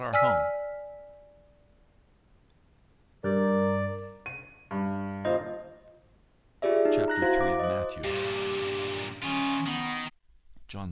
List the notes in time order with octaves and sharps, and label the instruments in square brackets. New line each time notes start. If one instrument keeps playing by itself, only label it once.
[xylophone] D5 G#5 E6 F6 B6
[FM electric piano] G2 [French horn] A#4 [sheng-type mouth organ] D5
[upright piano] D#7
G2
[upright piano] D#1 F4 C5 [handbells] D#5
[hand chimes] F4 G4 G#4 D5 E5
D#4
A#5 F#6 A#6
E4 F#4 C5 F5
D6
C5 D#5
[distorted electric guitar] G2 A#2 [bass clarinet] G4
[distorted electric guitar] D#3 F4 [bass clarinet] C#4
[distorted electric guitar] D#3 [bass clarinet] B3